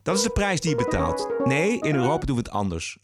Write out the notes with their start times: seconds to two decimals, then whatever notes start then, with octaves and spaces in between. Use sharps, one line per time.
0.11 A#4
0.16 B4
0.67 A#4
0.78 B4
0.88 D#4 D#5
0.99 C#4 C#5
1.09 B4
1.19 G#4
1.30 A#4
1.40 C#4 C#5
1.82 D#4 D#5
1.93 F4 F5
2.03 F#4 F#5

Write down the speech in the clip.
Dat is de prijs die je betaalt. Nee, in Europa doen we het anders.